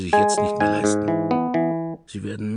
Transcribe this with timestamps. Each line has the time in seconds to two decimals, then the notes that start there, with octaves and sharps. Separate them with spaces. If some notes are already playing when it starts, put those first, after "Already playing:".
0.13 G#3 G#5
0.38 G#3
0.60 G#2 G#5
0.84 G#2
1.08 E3
1.31 B3
1.54 E3